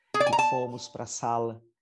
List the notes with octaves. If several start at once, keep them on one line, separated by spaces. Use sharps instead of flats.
G#4
D5
G#5
A#5
A5